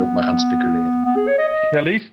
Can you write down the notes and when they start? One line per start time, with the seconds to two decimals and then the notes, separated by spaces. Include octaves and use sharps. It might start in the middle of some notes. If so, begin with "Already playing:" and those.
Already playing: B3
1.05 B3
1.16 G#4
1.27 C#5
1.38 D#5
1.48 D#5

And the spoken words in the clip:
ook maar aan het speculeren. je, leest,